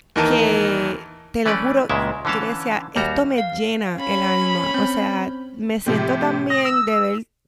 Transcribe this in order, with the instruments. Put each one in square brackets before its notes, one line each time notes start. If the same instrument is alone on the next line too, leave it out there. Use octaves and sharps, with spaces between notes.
[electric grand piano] D#2 E3 D#4 A#4 A5 D#7
[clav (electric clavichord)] E3 A3 C#4 B4 D5
C#2 A#2 C#3 G#3 E4 E5
D3 E3 C#4 F5 A5
D#2 G3 F#4 A#5
[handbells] F5
[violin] C#4 B5
[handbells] C4 G6
[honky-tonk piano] A2 C3 F3
[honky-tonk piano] D#6 [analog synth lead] A#6
[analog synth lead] E6